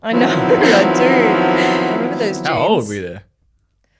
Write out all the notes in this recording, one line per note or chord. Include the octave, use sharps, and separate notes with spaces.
D#3 F3 F#3 B3 C4 E4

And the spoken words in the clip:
I know, I do. I remember those jeans. How old were you there?